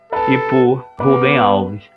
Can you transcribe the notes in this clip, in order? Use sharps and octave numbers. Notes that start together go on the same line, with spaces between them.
A4 B4 A5
B3 B4 D6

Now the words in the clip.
e por Rubem Alves.